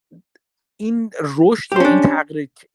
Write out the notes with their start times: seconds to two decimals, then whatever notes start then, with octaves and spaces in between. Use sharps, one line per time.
1.72 G4
1.76 C5
1.80 C#4
1.85 D4